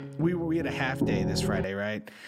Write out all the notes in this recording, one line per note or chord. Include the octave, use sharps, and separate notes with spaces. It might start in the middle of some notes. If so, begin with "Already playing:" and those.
Already playing: C#3
E2
C#3
E1
G3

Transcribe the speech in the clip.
we were we had a half day this Friday, right?